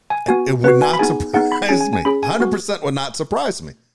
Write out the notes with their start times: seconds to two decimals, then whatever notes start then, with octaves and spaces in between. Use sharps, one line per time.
0.10 G#5
0.28 B3 F#4 G#5
0.64 B3 F#4 B4
0.82 G#5
0.93 B5
0.99 B3 D#4 G#4 G#5
1.34 B3 D#4 G#4 F#5
1.52 B5
1.69 C#4 G#4 G#5
1.81 G#5
1.93 G#5
2.05 C#4 G#4 B5
2.23 G#5
2.40 B3 F#4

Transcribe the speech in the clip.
It would not surprise me. 100% would not surprise me.